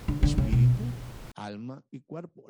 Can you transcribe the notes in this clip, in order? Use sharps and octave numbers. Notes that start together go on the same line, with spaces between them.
D3
D3
C#3
B2